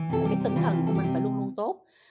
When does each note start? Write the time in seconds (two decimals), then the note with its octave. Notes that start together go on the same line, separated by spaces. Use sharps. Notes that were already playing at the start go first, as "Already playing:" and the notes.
Already playing: E3
0.09 C3 A4
0.25 G3 G4
0.40 C3
0.48 G4
0.56 E3 F4
0.63 G4
0.72 C3 F4
0.87 G3 A4
0.95 G4
1.03 C3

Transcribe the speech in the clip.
là cái tinh thần của mình phải luôn luôn tốt.